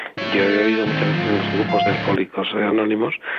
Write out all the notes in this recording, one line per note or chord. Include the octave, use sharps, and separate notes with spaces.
E4 C#5
A3
D#3 C4
G#2 F3
F5
A2 D3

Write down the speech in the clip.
yo he oído muchas veces en los grupos de alcohólicos anónimos,